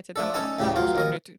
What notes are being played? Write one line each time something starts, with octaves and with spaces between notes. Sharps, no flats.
A3 D4 A4
C#4 D#4 A4 G#5 A5
D2 A2 C#3 G4
B1 F#3 F4
D#2 A#4 D#5